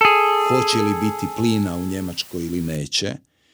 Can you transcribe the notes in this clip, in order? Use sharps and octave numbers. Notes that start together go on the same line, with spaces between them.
G#4 A4